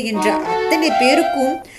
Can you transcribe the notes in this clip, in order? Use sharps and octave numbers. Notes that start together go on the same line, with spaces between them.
D#4 F#4
F#4 A4
E5 F5 G5
G5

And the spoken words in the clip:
என்ற அத்தனை பேருக்கும்